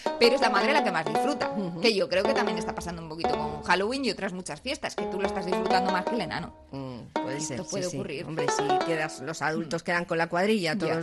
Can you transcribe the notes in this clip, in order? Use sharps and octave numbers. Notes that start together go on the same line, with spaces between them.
D#4
C#4
B3
B3
A3
B3
A3
B3
C#4
A3
G#3
A3
B3
A3
G#3
G#3
A3
A3
B3
D#4
D#4
D#4
B4
A4
G#4
F#4
E4